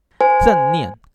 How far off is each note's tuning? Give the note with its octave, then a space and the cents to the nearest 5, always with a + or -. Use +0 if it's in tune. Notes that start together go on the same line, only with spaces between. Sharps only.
C5 -25 G#5 +0